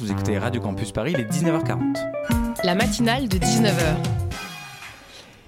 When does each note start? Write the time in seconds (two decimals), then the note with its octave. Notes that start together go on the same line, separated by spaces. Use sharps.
0.09 G2
1.14 C#5
1.30 F3
1.44 E4
1.63 B2
1.81 C#4
1.95 E5
2.14 D5
2.29 A#3
2.59 E5
2.76 G#3
2.99 C#2
3.42 C3 E3 F4 B4 F#5